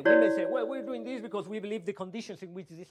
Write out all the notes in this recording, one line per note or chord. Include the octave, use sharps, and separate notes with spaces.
E4 F#4 C#5 D5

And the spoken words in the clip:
We may say, well, we're doing this because we believe the conditions in which these